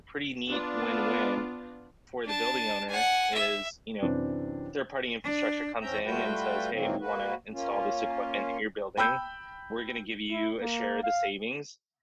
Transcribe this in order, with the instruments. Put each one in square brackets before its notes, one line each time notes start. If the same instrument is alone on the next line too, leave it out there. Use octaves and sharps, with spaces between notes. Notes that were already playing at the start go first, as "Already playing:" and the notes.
[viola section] B3 D4 F4
[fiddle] D4 A5
F#5 G#5
E5
[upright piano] F#2 C3 E3 C4 D4
[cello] D4
[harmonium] E2 C4 C#4 E5 G5 A#5
G3 A3 F4 F#4 B4 G5
A#2 D#3 E3 F#3 A#3 C4
A#3 F#4 B4
A#3 C#4 F4
[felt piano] G5 B5 E6 G6
[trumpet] E4
A#3
F5